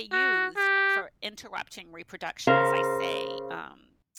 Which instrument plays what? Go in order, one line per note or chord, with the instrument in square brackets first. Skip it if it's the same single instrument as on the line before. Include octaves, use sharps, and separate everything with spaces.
[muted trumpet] F#4
G4
[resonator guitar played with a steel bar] C#3 A#4 C5 F5